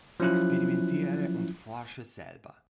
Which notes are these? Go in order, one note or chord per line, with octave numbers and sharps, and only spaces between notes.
F3 F#3 C#4 E4 F4 F#6